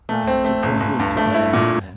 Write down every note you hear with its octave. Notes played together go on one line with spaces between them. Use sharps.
A3
C4
A3
G1
G1
G2
A3
E4
A#2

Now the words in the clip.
아, 좀 그런 게 있죠. 예. 어,